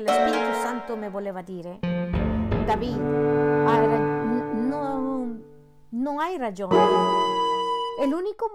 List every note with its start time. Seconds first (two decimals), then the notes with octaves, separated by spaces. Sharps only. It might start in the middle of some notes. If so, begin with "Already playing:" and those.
0.08 A#3 F#4 A4 C5 D5 E5
0.33 C#4 A#4 C5
1.83 F3
2.13 G1 D2
2.51 D1 A#1 E2
2.90 D3 B3
6.71 F#3 E4 G#4 A#4 B5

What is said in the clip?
lo Spirito Santo mi voleva dire. David, hai no, non hai ragione. È l'unico